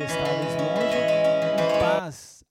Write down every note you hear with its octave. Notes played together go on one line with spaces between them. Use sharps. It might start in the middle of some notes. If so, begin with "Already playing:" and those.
Already playing: C#4 C#5 D#5
E3
E3
G#3
C#4
E3 E5
E3 C#5 D#5
G#3
C#4
E3
E3 C5
G#3 C#5
D5